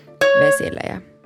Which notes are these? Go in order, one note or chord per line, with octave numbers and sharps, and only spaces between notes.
C#5